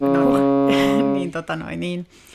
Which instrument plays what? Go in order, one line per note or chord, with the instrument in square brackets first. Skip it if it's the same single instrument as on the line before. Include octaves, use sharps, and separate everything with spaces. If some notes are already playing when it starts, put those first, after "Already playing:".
[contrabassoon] C#3